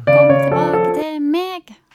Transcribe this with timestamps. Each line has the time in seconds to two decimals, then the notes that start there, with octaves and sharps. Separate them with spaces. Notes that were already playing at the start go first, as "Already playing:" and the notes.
0.07 C#3 D5
0.29 C#3 C#5
0.51 F3 A4
0.73 F3 A4